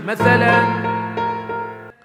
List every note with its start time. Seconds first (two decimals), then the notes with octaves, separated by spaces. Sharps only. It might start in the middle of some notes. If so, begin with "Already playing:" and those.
0.20 A2 F3 A#4
0.48 C5
0.52 A#4
0.84 A#4
1.17 A#4
1.49 A#4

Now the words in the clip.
مثلا